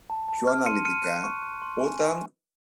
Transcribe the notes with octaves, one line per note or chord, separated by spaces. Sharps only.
A5
A5
F6
C6 C#7 D#7
F6 C#7 D#7
F#6
C#6
F#6
C6
G#5
G#5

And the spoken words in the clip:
πιο αναλυτικά όταν